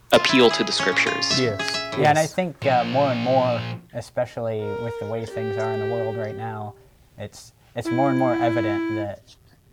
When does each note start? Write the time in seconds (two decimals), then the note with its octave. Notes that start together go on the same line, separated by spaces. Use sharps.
0.14 F4
0.29 E4
0.51 G#4
0.79 C#4
0.92 A#2
1.06 F4
1.30 E5
1.59 G#4
1.74 E5
1.92 A2
2.62 A#2 F3
4.61 A#4
5.32 G4
7.85 E4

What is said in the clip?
appeal to the scriptures. Yes. Yeah, and I think uh, more and more, especially with the way things are in the world right now, it's it's more and more evident that